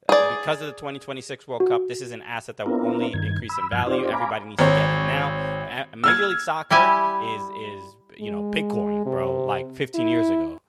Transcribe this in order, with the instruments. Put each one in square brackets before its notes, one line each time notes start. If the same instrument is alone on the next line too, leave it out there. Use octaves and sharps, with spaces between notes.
[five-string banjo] G#4 D5
[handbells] F#4
[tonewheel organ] B3 C4 D4 E4 F4 A#4
G2 D#3 G#6
B5 E6
G2 F3 F6 G#6
C4 D#4 F4 G4 C5 D5
F5 G#5 A#5 B5 D6
[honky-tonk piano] G#1 C4 C#5
E6 F6 G#6
[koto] G3 E4 G4 G#5
[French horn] G#3
C3
E4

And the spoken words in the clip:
because of the 2026 World Cup. This is an asset that will only increase in value. Everybody needs to get in now. Major League Soccer is is you know Bitcoin, bro, like 15 years ago.